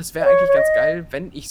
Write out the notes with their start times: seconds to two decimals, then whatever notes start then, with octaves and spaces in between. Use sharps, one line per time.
0.20 D#5
0.25 C#5
0.48 C#5
0.56 D#5